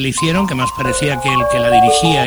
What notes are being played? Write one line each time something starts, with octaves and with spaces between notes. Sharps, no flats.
C6
A#5
C6
C5
G#5
C#6
D5
D5
F#5
A4
G#5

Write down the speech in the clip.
le hicieron, que más parecía que el que la dirigía